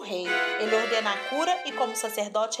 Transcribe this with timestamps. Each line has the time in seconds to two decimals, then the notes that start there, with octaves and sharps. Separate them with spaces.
0.25 E4 F4 G#4 B4 F#5
0.63 F#4 C#5 D5 E5 F5
1.14 C5 G5
1.69 A4